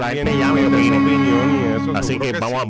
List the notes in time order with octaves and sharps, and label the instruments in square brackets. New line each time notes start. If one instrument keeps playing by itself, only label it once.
[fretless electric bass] C#2 G2 A3 [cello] G#3 C#4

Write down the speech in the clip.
la gente llame y dé su opine. opinión y eso. Así que, vamos, sí.